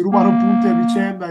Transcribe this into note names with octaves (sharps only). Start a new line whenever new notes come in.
A#3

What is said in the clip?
rubano punti a vicenda